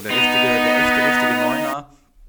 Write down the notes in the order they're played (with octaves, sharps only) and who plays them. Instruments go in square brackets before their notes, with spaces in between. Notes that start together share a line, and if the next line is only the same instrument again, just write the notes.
[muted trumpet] B3 [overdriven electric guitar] D#4